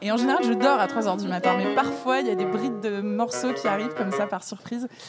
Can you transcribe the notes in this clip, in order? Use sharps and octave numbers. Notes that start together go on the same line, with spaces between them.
B3 F#4
B3
B3
C#4 D#4
D#4
D#4
C#5
B3 D#4
G#3 C#4
A#3 C#4
F4
F#4
D#3
G#4
B4
B2 A#4
C#3
D#3
D#3
B2 G#4
C#3 G#4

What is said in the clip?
Et en général, je dors à 3 heures du matin. Mais parfois, il y a des brides de morceaux qui arrivent comme ça par surprise.